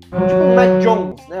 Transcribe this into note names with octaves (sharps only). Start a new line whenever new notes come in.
F#3